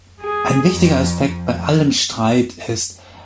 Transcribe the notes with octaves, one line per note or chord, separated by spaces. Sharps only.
G#4
F2
F2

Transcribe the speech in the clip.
ein wichtiger Aspekt bei allem Streit ist